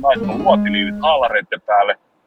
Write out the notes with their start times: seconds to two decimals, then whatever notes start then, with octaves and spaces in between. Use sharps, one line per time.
0.15 A#3
0.23 G3
0.31 F#4
0.39 G#4
0.48 G#3